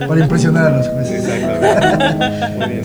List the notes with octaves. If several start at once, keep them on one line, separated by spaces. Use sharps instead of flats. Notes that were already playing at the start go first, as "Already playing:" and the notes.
Already playing: C#3
G3 A#3
E2 D#5
B2 G3
E2 E5
D#5
E5
D#3 G#3
G#2 D#5
G3 B3